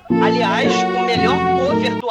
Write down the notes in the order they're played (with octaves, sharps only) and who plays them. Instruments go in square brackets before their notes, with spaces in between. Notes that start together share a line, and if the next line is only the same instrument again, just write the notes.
[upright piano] A#2 F3 A#3 C#4 F4 [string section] A4
[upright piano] F#3 A#3 F4 A4 C#5 [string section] F#4
[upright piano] F2 C3 F#3 A3 C#4 [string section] F#4
[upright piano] A2 F#3 A3 D#4 [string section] A#4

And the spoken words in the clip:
Aliás, o melhor cover do